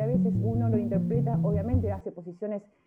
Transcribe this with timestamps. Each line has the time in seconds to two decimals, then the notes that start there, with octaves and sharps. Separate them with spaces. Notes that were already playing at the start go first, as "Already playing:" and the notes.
Already playing: C#3
0.14 F#3
0.35 A2
0.54 A2
0.74 A#3
0.94 F3
1.14 C#3
1.34 E3
1.54 F#2
1.73 F#2